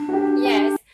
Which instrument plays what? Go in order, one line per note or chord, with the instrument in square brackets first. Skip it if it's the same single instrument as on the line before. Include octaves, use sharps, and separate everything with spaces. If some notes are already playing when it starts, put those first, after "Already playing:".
Already playing: [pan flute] D4
[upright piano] F#4
G4
G4